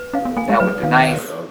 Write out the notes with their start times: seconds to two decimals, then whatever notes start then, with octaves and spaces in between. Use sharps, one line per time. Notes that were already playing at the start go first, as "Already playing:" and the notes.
Already playing: B4
0.13 C#4 F5
0.25 B3
0.37 A#3 G#5
0.49 G#3
0.60 F#3 B4
0.83 D#3 F5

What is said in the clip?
Now with the knife,